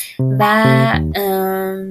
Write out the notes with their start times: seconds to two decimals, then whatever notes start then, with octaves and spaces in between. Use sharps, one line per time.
0.19 C3
0.42 C#6
0.65 C3
0.94 D#2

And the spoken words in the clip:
و